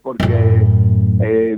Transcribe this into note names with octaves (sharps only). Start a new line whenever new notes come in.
F#2 A2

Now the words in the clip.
porque eh,